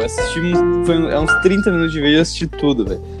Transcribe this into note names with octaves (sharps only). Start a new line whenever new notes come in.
B4
F3
F6